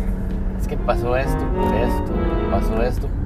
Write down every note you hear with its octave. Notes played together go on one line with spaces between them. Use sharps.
F4
D#3 C4
F#3 A#3 D4 G#4 A#5
E3 F3 G#3 A#3 E4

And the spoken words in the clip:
Es que pasó esto por esto, pasó esto